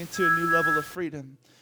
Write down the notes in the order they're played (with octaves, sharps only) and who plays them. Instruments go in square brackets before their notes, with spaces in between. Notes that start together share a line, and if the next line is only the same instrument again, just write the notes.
[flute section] E6 G#6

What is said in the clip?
into a new level of freedom.